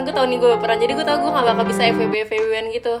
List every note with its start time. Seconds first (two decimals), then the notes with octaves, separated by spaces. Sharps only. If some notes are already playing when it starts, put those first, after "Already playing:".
Already playing: F3
0.13 G#4
0.32 F3
0.51 G#4
0.71 G#4
0.90 A#3
1.09 F4
1.28 F3
1.47 G3
1.66 G4
1.85 D#3